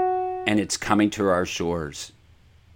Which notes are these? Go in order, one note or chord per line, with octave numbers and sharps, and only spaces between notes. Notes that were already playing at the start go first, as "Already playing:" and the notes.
Already playing: F#4